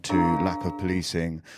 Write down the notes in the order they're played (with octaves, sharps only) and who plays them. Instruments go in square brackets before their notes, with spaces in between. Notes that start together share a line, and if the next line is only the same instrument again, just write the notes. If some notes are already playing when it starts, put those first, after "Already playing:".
[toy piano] D4 G#4 A#4 C#5 F5 A#5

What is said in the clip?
to lack of policing